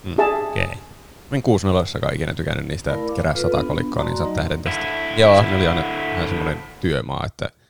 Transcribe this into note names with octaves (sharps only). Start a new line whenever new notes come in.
G4 G#4 E5 A5
A3 E4 A#4 D5 F5 B5
F5 D6
F4 A4 B4
B3 D4
A3 F#4 D5 A#5 C6
F#3 D#4 D#5
D3 E4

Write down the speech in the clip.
Okei. Okay. En 64 ikinä tykännyt niistä, että kerää sata kolikkoa, niin saat tähden tästä. Joo, Se oli aina vähän semmoinen työmaa, että